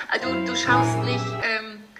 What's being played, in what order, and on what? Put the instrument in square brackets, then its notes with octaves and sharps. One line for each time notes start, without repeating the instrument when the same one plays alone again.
[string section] F#2 E4 C5 F5
A#1 F#2 E3 C#4 A#4 G#5
G4 G#4 E5 E6